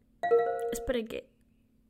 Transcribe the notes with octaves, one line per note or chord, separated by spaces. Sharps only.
F5
A#4
F5
C5